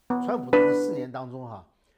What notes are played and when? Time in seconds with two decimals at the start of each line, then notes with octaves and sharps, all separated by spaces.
0.10 B3
0.53 D4 B4